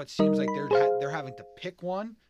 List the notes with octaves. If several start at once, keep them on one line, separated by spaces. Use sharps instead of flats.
G3 D#4 A#4 D#5
B5
G#4 C5 F5